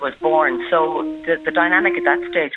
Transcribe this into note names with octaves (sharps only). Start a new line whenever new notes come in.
F4
D#4
F4